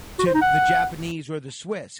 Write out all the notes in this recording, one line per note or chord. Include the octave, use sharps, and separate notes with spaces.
F#4
C5
D#4
F#5